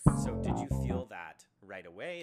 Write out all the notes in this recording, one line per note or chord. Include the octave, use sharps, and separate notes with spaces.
D#1 C#3 G#3 A#3
F1 A3
A1 G2 B2 F#3
C2
F2 G3